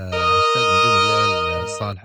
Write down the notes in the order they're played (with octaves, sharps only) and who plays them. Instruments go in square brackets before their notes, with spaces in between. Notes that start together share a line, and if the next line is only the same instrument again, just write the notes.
[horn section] A#4 D#5